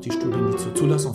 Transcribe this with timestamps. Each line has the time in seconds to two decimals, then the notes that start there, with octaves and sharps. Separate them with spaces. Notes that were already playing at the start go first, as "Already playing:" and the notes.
Already playing: F#3 C4
0.10 E4
0.21 F#3
0.32 F3 G4
0.53 F#3 F#4
0.75 G3 F4